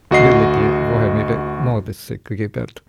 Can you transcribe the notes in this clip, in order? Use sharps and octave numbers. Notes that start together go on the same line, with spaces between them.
D2 F#4 D#5 C7